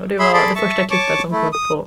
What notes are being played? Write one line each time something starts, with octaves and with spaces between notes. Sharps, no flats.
G#4 E5 B5 C6
G#4 A4 D5 B5 C6
E5 A5 C#6
C#5 A5 C#6 D6
A3 E4
D#6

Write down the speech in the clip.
Och det var det första klippet som kom upp på